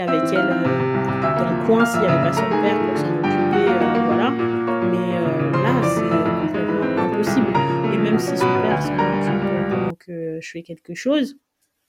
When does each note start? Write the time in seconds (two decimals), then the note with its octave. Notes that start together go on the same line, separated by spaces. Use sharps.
0.07 C4 E5 E6
0.22 E3
0.35 G#2 F5 F6
0.51 C4
0.65 C3
0.79 C3
0.94 C2
1.08 C3
1.22 D2 E5 E6
1.36 A#3
1.51 F3
1.65 F3
1.79 A#3 F5 F6
1.94 F2 E5 E6
2.08 C#3 E5 E6
2.22 C#3 E5 E6
2.37 A3 A#4 A#5
2.51 G#2 G#4 G#5
2.66 A3
2.80 F3
2.95 D3
3.09 F3
3.23 G2 G4 G5
3.38 F3
3.52 G2 F#4 F#5
3.66 A#3 F4 F5
3.81 A#3 F#4 F#5
3.95 A#3
4.10 A#2
4.23 A#2
4.39 A#2
4.53 A#2
4.67 A#3 C#5 C#6
4.82 A#2
4.96 A#2
5.11 A#2
5.25 C#3
5.39 C#3
5.53 C#3 C5 C6
5.67 F2
5.82 E3 D5 D6
5.97 A3
6.11 F2 E5 E6
6.26 F2
6.40 G#2
6.54 G#3
6.68 E3 B4 B5
6.82 C4
6.97 A#2 A4 A5
7.12 G#3
7.27 C2
7.40 A#2
7.55 C#3 A#4 A#5
7.69 F3
7.84 A3
7.98 F3
8.13 B2
8.27 C#4
8.40 B2 B4 B5
8.55 B2
8.70 D2
8.84 D3
8.98 G3 A#4 A#5
9.13 G3
9.27 C#2
9.42 G3
9.56 C#2
9.71 B2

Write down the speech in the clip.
avec elle euh, dans le coin s'il n'y avait pas son père pour s'en occuper. voilà. Mais là, c'est complètement impossible. Et même si son père s'en occupe pendant que je fais quelque chose,